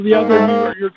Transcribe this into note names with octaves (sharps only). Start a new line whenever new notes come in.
G#2 A#3
G#2 A3
G#2 A#3